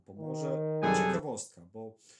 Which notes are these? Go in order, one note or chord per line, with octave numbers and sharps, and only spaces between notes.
D#3
F#2 C3 G3 C4 G#4 A4 G#5